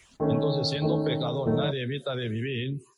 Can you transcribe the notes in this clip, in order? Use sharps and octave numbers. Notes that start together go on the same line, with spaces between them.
D#3 A3 C#4
D#3 A3 C#4
D#3 F#3 A3 D#4